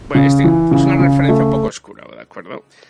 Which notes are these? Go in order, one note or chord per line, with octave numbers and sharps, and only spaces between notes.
C#3
E3
C#3
C#3
A3